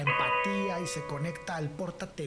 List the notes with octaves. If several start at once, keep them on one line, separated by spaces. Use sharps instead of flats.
B4 C#5 D#5